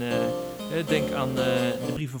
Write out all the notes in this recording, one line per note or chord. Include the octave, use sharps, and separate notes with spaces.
C2 F3 D4
G#3 D#6
D2 F#3 A3 D#4 C5 G5
F3 G3 A3 C4 E4 F#4
B3 F#4 G#4 C5 C#5
B2 D3 C#5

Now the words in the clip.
uh, denk aan de brieven